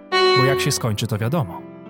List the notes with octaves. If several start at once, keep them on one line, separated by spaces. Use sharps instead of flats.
F#4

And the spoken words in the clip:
Bo jak się skończy, to wiadomo.